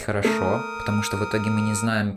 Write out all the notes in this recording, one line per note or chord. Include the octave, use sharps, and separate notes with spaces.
A3 A#4 D#6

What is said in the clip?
хорошо, потому что в итоге мы не знаем,